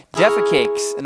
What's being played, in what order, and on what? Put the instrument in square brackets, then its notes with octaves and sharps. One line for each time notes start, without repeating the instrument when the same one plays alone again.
[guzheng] E4 G#4 A#4 C#5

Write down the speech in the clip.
defecakes. And